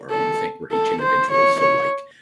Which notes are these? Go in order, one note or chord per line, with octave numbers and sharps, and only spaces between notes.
A4
A4
C5
C#5
C#5